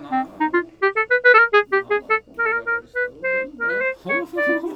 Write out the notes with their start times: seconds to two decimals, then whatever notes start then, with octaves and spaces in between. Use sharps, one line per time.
0.12 C4
0.40 D#4
0.53 F4
0.82 G4
0.96 A4
1.10 B4
1.25 B4
1.34 A4
1.38 A#4
1.53 G#4
1.72 G4
1.90 G#4
2.10 A4
2.39 A#4
2.46 A4
2.52 A#4
2.67 A#4
2.95 B4
3.23 C5
3.60 A#4
3.70 B4
3.81 C5
4.09 C#5
4.37 D5